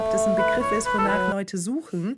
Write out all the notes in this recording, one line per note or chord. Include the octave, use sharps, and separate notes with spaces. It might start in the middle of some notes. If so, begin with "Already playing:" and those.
Already playing: A3
B4
C#5
B4
E3 A4
F#3 B4